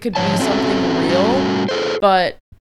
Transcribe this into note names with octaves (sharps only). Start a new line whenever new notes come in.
G#2 F3 C#5 A5
C4 C#4 F#4 A4 E5
G3 A3 C#4 F#4
G#4 A4 C5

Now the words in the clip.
could be something real but